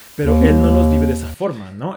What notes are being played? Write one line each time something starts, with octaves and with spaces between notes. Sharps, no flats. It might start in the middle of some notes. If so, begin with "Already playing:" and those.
D#2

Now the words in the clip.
Pero él no los vive de esa forma, ¿no?